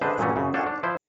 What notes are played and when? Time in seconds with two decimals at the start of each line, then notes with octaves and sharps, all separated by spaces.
0.01 D3 G#3 D4 B4 C5
0.18 G2 A#2 E3 F#3 A3 C#4
0.36 F#2 C#3
0.54 D4 F4 F#4 A4 C5 C#5
0.67 D4
0.83 F3 E4 C5